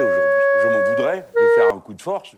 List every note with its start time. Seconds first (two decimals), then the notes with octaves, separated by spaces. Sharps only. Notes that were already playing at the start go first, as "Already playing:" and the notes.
Already playing: C#5
1.36 A#4